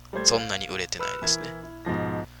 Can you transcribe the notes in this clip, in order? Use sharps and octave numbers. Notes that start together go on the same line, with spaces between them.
G3 A3 C5 G#6
F5
B4 B5 E6 F6 C#7 E7
E3 E4 A#4 G#6
E4
G#2 B2 F3 A#6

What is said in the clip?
そんなに売れてないですね。